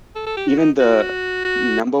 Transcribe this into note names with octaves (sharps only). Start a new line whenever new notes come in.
A4
A4
G4
F#4
D#4
F#4
F#4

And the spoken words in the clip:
even the number